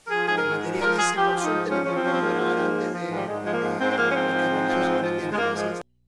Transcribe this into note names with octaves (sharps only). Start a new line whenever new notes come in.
A#4
F3 G#4
G#2 G#4
A#4
G#2
F3
F3 A#4
F3 G#4
F3 G4
F3 F4
D#4
G#2
F3 C#4
F3 C#4
C4
F3 C#4
C4
G#2 A#3
F3
G#2
F3
F3
G#2
G3
G#2 G#3
F3 G#3
A#3
G#2
G#2 C4
C4
F3 A#3
C#4
G#2 C4
F3
G#2
F3
G#2
F3
G#2
G#3
G#2 A#3
F3 G#3